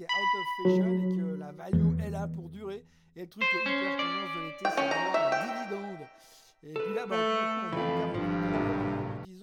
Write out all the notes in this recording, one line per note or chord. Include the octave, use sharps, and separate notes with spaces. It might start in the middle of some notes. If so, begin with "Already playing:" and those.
B5
F#3
E2
C5
C#4
D5
G5
C#4
A#5
E5
G5
A4 B4
A3
F2 E3
G#1 G2 F3
D#2 A2 C3